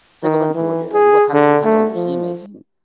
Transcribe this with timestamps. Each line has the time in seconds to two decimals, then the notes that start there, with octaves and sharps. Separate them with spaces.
0.23 D#3
0.55 E3
0.93 G#4
1.34 D3
1.65 A3
1.95 F3